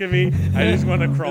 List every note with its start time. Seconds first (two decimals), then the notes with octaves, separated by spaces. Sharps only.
0.11 C#3 E3
0.25 F#3
0.33 F#2 E3
0.54 F#2 F#3 A3
0.75 C#3 G#3 B3
0.96 C#3 A3 C#4